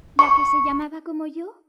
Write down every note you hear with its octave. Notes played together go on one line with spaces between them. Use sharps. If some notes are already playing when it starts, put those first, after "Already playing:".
C#6